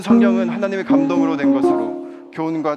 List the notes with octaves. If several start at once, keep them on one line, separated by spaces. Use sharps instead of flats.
A#3
C#4
C#4
C#4
F4
D#4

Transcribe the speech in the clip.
성경은 하나님의 감동으로 된 것으로 교훈과